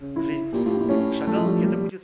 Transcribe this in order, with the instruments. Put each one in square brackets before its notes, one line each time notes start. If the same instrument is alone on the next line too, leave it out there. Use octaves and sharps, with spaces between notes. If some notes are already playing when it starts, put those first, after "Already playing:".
Already playing: [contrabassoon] C#3
[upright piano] E4
[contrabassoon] A#2 [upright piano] G4
[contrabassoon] A2 [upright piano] F4
[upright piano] G4
[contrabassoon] A#2 [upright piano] E4
[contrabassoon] A2 [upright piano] C#4
[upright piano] A3
F3
G3
[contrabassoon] A#2 [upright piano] G3